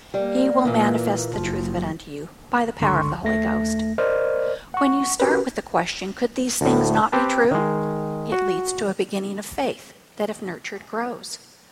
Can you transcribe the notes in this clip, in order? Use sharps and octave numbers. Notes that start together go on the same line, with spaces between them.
G3 A#3
A#2 E3
F#1 F3
G1 C#2 D3 C6 C#6
D#2 A3 A#6
A#4 C5 D5 D#5 F6
F#5 C#6
C#4 F#4 G4 A#4 B4
D2 A2
C4 G4 B4 A5
D#3 G#3
F#4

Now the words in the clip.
he will manifest the truth of it unto you by the power of the Holy Ghost. When you start with the question, could these things not be true? It leads to a beginning of faith that, if nurtured, grows.